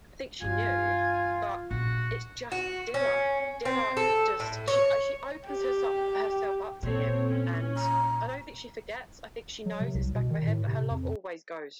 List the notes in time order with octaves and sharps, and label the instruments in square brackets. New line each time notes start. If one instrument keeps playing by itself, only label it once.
[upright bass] G2 E3 [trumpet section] F4 [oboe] G#5
[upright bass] A#1 [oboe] F#4
[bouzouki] F#4
C#4
C4
A4
A2
C#5
[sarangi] G4
[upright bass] A#2 [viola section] C4 A4 C#5
[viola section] C#4
[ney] A#5
[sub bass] F#3
C3
C2
B2
D#3
A2
C3
F2